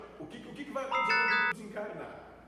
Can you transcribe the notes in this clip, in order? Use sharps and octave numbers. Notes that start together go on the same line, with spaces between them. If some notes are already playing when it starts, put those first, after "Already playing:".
A#5 B5 D#6 E6 C7
F#6 A6 C#7 E7
D#6 F#6 G#6 A6 B6